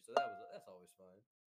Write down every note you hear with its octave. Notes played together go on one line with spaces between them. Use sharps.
F5